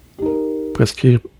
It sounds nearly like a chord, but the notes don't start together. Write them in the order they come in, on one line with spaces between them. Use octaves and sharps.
G4 D#4 A#4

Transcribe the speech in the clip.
prescrire